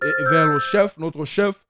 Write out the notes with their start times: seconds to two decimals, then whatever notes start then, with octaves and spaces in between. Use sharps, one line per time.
0.01 C5 F6 A6
0.26 E6 G6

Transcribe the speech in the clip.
vers le chef, notre chef,